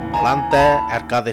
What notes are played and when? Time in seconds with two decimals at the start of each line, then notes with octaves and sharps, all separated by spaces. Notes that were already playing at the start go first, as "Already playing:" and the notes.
Already playing: D#2 C#3 E3
0.14 G#5 A#5
0.51 A#5
0.57 A5 B5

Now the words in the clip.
Volantes, arcade